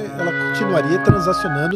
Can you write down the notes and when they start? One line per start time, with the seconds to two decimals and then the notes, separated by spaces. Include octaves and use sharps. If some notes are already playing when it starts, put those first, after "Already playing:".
Already playing: C#3
0.19 B4
0.62 C#5
1.03 D#5
1.38 G#5
1.45 F#5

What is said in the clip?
ela continuaria transacionando.